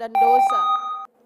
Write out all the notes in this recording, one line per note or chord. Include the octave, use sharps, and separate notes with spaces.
G5
G5
G5
D#6